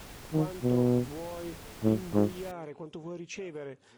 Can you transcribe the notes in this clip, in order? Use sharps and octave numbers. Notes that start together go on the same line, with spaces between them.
D#3
B2
A2
G#2